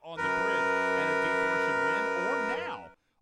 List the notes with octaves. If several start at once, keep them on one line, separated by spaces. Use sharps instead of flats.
F#2 A#4 B4